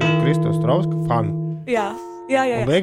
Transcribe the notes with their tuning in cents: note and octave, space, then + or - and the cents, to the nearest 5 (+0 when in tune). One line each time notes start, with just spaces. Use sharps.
D#3 +30 E4 +45 A4 -10
F4 +0 A4 +0 A#5 -30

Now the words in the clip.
Kristus Trauska fanu. Jā. Jā, jā, jā.